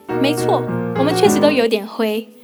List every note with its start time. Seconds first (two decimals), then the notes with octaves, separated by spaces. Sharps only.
0.09 B2 A#3 D#4 F#4
0.37 B2 A#3 D#4 F#4
0.67 A#2 F3 A#3
0.95 A#2 F3 A#3 G#4
1.10 F#4
1.25 G#2 D#3 G#3 B3 D4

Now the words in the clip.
没错，我们确实都有点灰